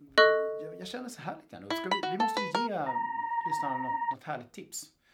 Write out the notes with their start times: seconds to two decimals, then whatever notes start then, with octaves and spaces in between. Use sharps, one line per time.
0.18 A4 D#5 C#6 F#6
1.70 E4
1.91 B5
2.03 F#4
2.20 A4
2.37 B4
2.55 A#4
2.86 A#5